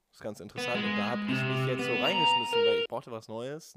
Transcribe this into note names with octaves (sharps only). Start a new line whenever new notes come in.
B3
G#3
C3
B3
A#5
A#4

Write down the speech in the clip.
Ist ganz interessant. Und da habe ich mich jetzt so reingeschmissen, weil ich brauchte was Neues.